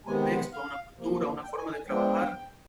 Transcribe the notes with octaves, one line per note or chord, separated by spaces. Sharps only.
C3 D#3 G#3 B3 G#5
G5
F#5
F5
C3 F3 A#3
G5
G#5
G#5
F3 G#3 B3 D4 G5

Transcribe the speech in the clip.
contexto, a una cultura, a una forma de trabajar